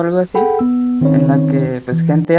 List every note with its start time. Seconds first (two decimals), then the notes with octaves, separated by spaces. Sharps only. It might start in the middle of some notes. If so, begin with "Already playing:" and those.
0.35 G#4 A4 F#5 G5 B5
0.59 B3 E6
1.01 D#3 C4 C#4 D#4 C#5
1.92 E3